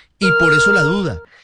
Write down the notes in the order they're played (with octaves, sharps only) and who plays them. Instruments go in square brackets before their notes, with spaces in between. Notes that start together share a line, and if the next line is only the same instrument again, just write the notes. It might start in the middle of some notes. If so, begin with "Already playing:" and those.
[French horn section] A#4 [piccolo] F6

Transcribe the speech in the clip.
Y por eso la duda,